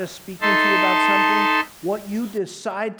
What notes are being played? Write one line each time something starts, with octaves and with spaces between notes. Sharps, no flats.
D#4 A4 E5 A5 C6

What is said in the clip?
is speaking to you about something, what you decide